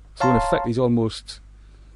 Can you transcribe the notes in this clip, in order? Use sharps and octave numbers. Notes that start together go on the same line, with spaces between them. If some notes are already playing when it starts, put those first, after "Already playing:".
C#5 F5 A5 A#5 C6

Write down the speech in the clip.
So in effect, he's almost